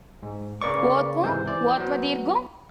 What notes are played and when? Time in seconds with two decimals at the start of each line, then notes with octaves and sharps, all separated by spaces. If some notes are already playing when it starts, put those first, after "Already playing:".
0.23 G#2
0.62 C#3 A#3 B4 D5 C#6 D6
1.24 G#2 C3 E3 C5
1.46 E3 D5
1.77 F#3 B3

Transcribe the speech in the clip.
ఓత్వం ఓత్వ దీర్ఘం